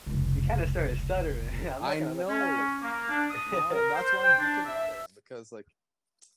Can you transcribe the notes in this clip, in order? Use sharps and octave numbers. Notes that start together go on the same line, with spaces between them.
F1 C#2
C#4
A#3
D4
D#6
A#4
C5
G5
D4
E5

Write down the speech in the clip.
You kind of started stuttering. I know. no, that's why I'm drinking water because like